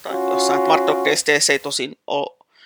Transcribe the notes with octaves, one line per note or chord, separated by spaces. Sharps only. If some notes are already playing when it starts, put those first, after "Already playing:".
C#4 F4 F#4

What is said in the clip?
tai jossain. Martok ei tosin ole,